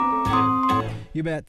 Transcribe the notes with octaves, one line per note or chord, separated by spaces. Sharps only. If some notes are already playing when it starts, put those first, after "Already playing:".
Already playing: C4 A#5 D6
C4 C6 D#6
C6